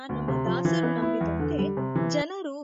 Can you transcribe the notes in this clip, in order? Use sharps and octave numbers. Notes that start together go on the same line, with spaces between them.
D2
C3
F3
E3
B3
E4
E2
D3
G3
C3
E3